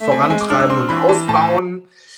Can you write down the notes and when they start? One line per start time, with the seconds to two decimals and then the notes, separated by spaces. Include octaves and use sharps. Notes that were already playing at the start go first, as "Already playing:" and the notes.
Already playing: A3 E5
0.11 C4 G#5
0.30 G#3 G#5
0.41 D6
0.50 D4 F6
0.60 E6
0.69 C4 C6
0.89 E3 B5
1.09 E3 A5
1.28 A2 A5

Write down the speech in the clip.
vorantreiben und ausbauen.